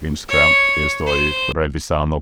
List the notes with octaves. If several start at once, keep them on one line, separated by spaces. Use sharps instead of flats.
C#5
C5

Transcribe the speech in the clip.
Instagram, estoy revisando